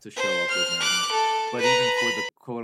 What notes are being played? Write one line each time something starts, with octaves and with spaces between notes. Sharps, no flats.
C5
F6
D6 F#6
A4
B4 A#5
B5